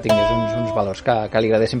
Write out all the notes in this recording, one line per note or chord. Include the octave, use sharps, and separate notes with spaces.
E4